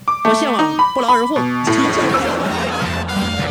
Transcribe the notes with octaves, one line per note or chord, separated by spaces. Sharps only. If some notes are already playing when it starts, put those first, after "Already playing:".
D6
A3
D#4
B5
B5
B2
A2
E6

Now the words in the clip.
我向往不劳而获。